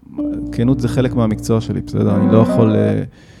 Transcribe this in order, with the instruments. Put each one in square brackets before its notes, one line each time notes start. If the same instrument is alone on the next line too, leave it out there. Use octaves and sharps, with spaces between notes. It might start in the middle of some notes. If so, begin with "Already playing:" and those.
[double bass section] A#1 [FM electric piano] D4
[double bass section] F#3 B3 C4
[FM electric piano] D#5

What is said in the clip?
כן. כנות זה חלק מהמקצוע שלי, בסדר? אני לא יכול uh,